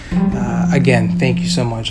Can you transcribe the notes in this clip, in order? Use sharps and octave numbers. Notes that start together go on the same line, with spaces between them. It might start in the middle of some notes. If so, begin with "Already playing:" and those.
F3
G3
G3
F3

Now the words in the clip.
uh, again, thank you so much.